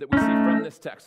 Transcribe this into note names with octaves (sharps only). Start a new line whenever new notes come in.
A3 C#4 D#4